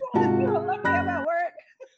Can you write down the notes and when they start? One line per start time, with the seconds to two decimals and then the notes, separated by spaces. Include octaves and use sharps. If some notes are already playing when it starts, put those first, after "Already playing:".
0.14 G#2 C3 F4 F#4 A5
0.47 G#4
0.84 F#1 B5 F#6 A#6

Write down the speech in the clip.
you were lucky I'm at work.